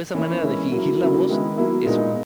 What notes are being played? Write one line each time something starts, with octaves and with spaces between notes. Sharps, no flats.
E3 A#3 C#4 E4
E3 G#3 C#4 E4
F#3 A#3 E4
C#3 F#3 B3 E4
D#3 G#3 B3 E4
F#3 A#3 E4
A#2 G#3 B3 D#4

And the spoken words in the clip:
esa manera de fingir la voz es